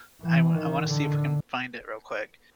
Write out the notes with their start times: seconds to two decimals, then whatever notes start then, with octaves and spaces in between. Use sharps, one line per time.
0.22 E3
0.54 D#3
0.87 D3